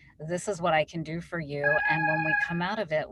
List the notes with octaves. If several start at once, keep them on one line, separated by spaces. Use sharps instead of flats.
G#5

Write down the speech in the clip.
This is what I can do for you, and when we come out of it,